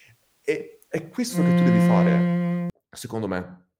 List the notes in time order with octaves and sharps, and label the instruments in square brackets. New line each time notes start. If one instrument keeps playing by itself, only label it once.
[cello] F3